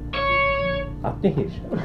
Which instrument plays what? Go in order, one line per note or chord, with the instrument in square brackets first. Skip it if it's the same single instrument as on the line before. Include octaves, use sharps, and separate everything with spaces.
[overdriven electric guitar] C#5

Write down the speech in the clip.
合ってへんし